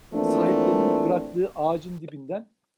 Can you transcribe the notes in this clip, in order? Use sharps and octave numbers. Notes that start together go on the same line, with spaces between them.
E3 F3 A3 A#3 C4 D4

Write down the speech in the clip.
sahiplerinin bıraktığı ağacın dibinden